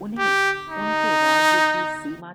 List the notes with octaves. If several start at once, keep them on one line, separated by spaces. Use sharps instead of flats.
G4
D#4